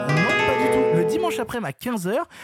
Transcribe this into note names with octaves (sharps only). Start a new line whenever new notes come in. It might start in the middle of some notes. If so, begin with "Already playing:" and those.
Already playing: B2 G#3
G4
G#4
G#3 G#4
A4
B2